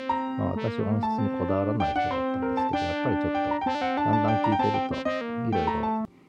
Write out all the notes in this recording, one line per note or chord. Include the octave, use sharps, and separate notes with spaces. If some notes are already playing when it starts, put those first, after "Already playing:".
Already playing: C4
A#5
A3
A#3
A3
A#3
A3 A5
C4
D4
D4 G5
D4 F#5
C4 C5
A#4
A5
D4 G5
G5
A#5
G5
C4 A5
D4
C4 F#5
D4 A5
A5
G5
A#5
G5
C4 A5
G5
C4
C4 D#5
A#3
A3 G5
A#5
A5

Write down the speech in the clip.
まあ私音質にこだわらない人だったんですけどやっぱりちょっとだんだん聞いてるといろいろ